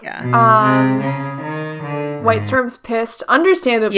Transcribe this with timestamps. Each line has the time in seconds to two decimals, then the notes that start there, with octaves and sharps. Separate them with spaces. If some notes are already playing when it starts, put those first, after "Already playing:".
0.20 B2
0.61 C3
1.01 C#3
1.42 D#3
1.83 D3
2.24 G#2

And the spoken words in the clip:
yeah, Um White Storm's pissed, understandably.